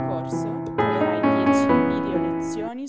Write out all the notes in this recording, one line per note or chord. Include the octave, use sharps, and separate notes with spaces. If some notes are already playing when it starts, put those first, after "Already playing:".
Already playing: C3 E3
E3
A2 G#4
D#4
A2 C#4
C#4
E3 B3
E3